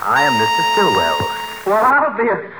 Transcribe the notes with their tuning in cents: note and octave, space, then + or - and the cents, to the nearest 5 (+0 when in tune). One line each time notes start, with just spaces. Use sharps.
A3 -15 A#5 +0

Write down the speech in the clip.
I am Mr. Stillwell. Well, I'll be a